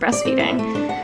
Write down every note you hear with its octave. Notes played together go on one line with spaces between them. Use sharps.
D5
C4
E4
A3
D4
F#5